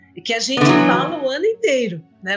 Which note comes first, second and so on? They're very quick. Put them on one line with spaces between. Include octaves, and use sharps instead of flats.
B3 D3 E3 F#3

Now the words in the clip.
que a gente fala o ano inteiro, né?